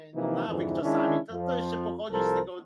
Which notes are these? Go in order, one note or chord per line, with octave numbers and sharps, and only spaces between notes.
C3 E3 F3 A#3 D#4
F2 G#2 D3 E3
D#3 G#3 C#4 D4 E4
F2 F3
C2 F3 A4 A#4 C5